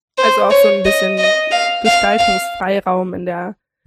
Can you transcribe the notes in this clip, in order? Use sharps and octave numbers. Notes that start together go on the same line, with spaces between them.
C5
C#5
D#5
D#5
F5
F5
F5